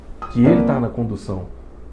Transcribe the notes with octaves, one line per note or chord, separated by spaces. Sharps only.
D#6
C2 A#3 B4 D5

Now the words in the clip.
Que ele está na condução,